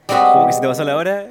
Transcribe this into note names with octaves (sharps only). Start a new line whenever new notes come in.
G3 G#3 C4 F#4 B4 D#5